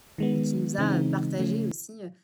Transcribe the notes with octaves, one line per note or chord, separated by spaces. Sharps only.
D#3 G#3 B3
C#3 E3 G#3 C4 D#4
C#3 F3 A3 C#4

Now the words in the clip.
et qui nous a partagé aussi